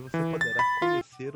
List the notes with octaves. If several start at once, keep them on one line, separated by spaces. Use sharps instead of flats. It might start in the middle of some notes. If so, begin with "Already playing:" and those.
E3
A6
B5
F4